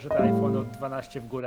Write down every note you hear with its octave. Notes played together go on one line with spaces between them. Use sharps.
D#5
A2 G3 F5